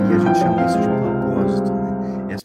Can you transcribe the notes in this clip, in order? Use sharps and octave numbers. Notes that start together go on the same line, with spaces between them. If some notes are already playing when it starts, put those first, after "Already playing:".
Already playing: G#1 G2 C4
F3
E3 G5
F2
C4 F5
G#3
C3
C#2
C4
G3